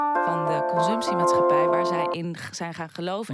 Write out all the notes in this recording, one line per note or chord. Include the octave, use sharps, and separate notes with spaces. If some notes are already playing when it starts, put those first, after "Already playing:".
Already playing: D4 D5
F4 C5
A3
A3 C5
A4
C4 F4
F4
F4
A3
F3